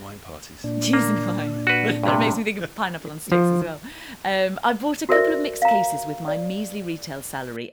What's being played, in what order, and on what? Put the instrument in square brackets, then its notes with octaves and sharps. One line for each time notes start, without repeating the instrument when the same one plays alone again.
[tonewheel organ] A#2 D4
[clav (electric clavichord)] A#3
F#4 B4
G2 C3
F3
[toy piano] F#4 A4 A#4 C5 D5 E5
F5 A#5
D5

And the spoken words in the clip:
wine parties. Cheese and wine. that makes me think of pineapple on sticks as well. Um, I bought a couple of mixed cases with my measly retail salary,